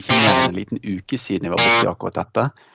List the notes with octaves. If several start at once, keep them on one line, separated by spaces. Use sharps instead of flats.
C3
C#3
C3
A#2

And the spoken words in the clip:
ikke mer enn en liten uke siden jeg var borti akkurat dette,